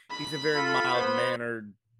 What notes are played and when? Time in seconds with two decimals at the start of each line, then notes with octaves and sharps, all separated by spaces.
0.11 B5
0.55 F4 A4
0.94 B3 C5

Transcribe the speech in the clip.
he's a very mild mannered